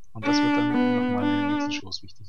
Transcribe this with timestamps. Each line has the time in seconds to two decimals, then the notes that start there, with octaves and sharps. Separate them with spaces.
0.24 D4
0.72 B3
1.20 D4